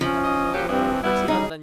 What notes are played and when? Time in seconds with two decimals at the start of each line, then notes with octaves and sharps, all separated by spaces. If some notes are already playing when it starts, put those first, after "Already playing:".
0.01 F3 C#4
0.24 D#5
0.54 F#3 A#3 C#4 G4
0.68 G2 E3 C4
1.03 G3 B3 E4
1.28 F#3 G3 C#4 D#4 G#4